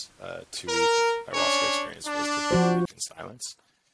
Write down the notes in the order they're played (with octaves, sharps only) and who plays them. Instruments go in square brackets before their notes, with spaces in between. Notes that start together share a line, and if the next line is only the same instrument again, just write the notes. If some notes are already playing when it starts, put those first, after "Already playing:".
[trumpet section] A#4
C#4 D4 C#5
D4
[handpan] F3 F#4 C5